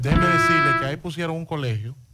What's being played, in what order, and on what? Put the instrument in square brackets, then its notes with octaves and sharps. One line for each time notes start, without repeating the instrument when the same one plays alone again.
[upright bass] F3 F4 [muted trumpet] E4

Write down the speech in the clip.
Déjeme también. decirle que ahí pusieron un colegio,